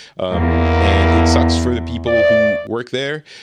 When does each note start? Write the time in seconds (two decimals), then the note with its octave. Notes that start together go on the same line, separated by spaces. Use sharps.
0.32 E2 A#3
2.07 D5